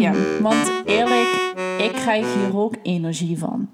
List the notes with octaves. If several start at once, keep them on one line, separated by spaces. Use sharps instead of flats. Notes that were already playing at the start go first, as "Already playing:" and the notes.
D#2
D3
F#4
E2
F#4
F#3
C4
B2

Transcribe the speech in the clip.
je. Want eerlijk, ik krijg hier ook energie van.